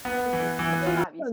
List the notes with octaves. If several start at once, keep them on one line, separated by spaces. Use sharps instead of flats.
B3
E3
E3
F4